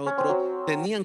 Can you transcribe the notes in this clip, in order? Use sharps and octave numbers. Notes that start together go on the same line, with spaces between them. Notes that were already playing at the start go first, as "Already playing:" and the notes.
C#4
C4
F#3